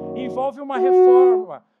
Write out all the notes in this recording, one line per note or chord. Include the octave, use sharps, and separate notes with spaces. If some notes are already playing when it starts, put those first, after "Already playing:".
Already playing: F#2 D#3 F#3 A#3
F#4